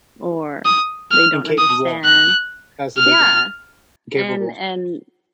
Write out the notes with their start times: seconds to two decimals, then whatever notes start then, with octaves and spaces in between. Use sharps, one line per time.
0.65 D#6
1.11 F6
1.58 D#6
2.05 F#6
2.97 F6